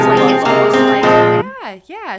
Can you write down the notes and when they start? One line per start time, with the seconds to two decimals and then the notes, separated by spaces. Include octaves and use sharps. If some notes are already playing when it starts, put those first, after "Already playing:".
Already playing: C3 F3 G#3
0.17 C4
0.45 C3 G#3 A#3
0.73 C4
1.03 A#2 F3 G#3 C4